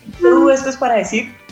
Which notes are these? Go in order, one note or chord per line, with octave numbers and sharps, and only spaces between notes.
F4
E4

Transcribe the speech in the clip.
Todo esto es para decir,